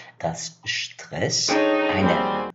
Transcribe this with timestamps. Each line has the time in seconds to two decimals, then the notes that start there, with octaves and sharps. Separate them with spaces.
1.48 F3 D4 D#4 G#4 A4 C#5 G5
2.01 D#2 G3 C4 F#4 G#5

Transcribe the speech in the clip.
dass Stress eine